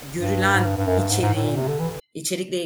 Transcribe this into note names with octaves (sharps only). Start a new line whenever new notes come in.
G2
G#2
G2
G2
F#2
G2
G#2
G#2
A2
A#2
C3
D3
E3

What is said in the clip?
görülen içeriğin içerikle